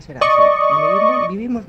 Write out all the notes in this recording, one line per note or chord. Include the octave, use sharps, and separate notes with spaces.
D5 D#5 C#6